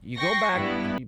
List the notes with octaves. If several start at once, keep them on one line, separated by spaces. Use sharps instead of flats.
G5 C#6 A#6 C7
G2 G3 B3 E4